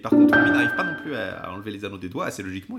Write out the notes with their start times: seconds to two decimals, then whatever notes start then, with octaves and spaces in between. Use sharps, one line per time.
0.12 D4
0.33 G6